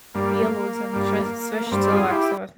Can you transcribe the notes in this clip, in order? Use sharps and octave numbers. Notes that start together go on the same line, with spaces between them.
G2 G3 A#3
G2 G3
A#3
G2 G3 C4
F4 G#4
E4 G4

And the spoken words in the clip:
ielūdzam svešus cilvēkus savās